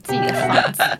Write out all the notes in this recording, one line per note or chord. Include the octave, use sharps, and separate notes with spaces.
B2 G4 G5
E5
B2 F#4 F#5